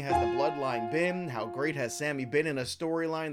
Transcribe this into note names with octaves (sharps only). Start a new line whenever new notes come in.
F4 G#5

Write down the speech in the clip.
has the bloodline been? How great has Sami been in a storyline